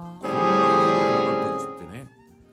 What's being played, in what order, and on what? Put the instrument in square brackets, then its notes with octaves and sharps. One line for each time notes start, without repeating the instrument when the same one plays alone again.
[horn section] A2 D3 G3 C4 C#4 G#4